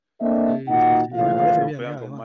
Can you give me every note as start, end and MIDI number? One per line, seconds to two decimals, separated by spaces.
0.21 0.53 58
0.21 0.53 60
0.21 0.53 62
0.21 0.53 69
0.21 0.53 75
0.21 0.53 76
0.68 1.01 46
0.68 1.01 51
0.68 1.01 63
0.68 1.01 66
0.68 1.01 78
1.14 1.66 34
1.14 1.66 45
1.14 1.66 52
1.14 1.66 53
1.14 1.66 65
1.14 1.66 77